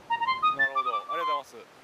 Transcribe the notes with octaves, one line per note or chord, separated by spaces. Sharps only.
A#5
A#5
C6
D#6
A6
D6
D#6
D6
D6
C6